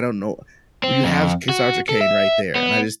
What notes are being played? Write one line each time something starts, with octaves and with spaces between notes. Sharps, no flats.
C4
F2
F#4
A4
E5
B3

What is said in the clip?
don't know. You have Cassandra Cain right there, and I just